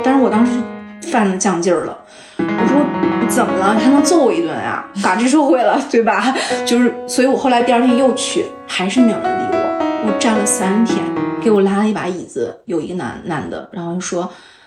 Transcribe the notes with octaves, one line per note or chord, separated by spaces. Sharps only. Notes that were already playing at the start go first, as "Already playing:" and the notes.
Already playing: A#3 B3
G#3
E3
G#3
F#3
E3
F#3
E3
F#3
G#3
C#4
D#4
D#4
C#4
B3
B3
C#4
E4
F#4
E4
D#4
C#4
B3
F#3
E3
D#3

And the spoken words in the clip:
但是我当时就犯了犟劲儿了。我说怎么了？还能揍我一顿啊？法治社会了，对吧？就是，所以我后来第二天又去，还是没有人理我。我站了三天，给我拉了一把椅子，有一个男男的，然后说